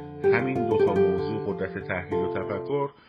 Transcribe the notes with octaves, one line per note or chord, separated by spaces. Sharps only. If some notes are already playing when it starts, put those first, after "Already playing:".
Already playing: F2 D3
G3 G4
F4
D3 F4
A4
G4
F3 F4
G4
D3
F3
D3
C3 F4 A4
C3